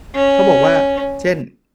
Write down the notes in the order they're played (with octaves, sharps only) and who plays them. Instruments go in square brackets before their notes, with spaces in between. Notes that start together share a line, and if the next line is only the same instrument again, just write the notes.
[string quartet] C#4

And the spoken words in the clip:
เขาบอกว่าเช่น